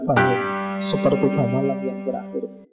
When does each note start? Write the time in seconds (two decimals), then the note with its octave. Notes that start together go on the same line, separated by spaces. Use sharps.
0.16 G2 G3 G4 F#6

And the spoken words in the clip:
bangun. Sepertiga malam yang berakhir.